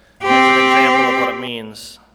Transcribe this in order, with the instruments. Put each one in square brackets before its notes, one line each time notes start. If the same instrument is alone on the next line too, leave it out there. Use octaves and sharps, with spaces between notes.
[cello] C4 G4